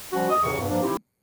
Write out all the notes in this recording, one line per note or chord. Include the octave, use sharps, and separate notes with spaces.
F3 G3 C#4 F#4
D#5
E2 A2 C3 E3 C#6
E2 G2
G2 F3 A#3 D4
C4 D#4 E4 G4